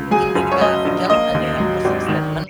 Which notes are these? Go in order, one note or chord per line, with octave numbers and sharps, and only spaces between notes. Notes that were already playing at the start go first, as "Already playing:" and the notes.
Already playing: C#2
F#3 G#4 G#5
F#1
C#5
F#3 D#5
A#1
A#3 D#5
D#2
F#3
G#1
D#3